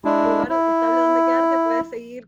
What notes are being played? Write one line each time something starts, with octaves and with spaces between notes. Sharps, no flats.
G#3 D4 E4
E4